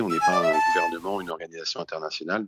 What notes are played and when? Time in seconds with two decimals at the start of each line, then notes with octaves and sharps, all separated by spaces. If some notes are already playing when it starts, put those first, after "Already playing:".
0.10 E6
0.21 G#5
0.31 D5
0.42 E5
0.52 A5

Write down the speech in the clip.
on n'est pas un gouvernement, une organisation internationale.